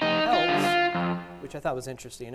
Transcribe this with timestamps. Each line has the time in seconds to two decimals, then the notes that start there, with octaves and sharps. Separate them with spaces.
0.02 F2 D#4
0.33 F4
0.48 D3 G3
0.64 F4
0.95 F2